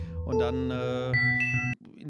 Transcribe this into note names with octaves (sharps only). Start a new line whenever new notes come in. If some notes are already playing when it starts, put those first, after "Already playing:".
Already playing: E2
A4
B2
B2 B6
E7
B2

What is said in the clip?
und dann äh, in